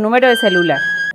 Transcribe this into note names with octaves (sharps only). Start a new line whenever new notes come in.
G6
G#6